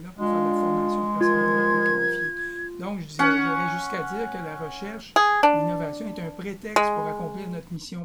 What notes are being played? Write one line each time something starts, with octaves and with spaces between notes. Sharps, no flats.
G#3 D4 F4
F3 G3 F4 A#4 G#6
C#4 F#5
G#4
D4
G#3